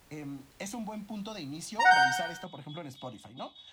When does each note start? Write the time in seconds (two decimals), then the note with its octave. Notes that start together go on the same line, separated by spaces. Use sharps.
1.79 A#5
1.85 F#5
1.90 G6